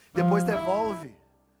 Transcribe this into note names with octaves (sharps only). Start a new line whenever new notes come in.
F3
E4